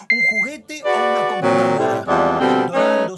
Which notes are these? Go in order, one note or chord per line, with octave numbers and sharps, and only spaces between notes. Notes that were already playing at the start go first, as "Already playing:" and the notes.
C7
F#4 G#4 B4 D5
A#2 F#3 C4
A2 C3 G3
E2 F3 G3 G#3 C4 D5
B2 D3 F3 G3 C4
A3 C#4 D#4 B4 C#5